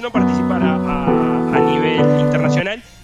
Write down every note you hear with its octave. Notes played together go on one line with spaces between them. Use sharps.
F#2 F#3 B3
F#2 F#3 B3
E3 B3 F#4 A4
E3 B3 F#4 A4
D3 B3 D4 B4
D3 B3 D4 B4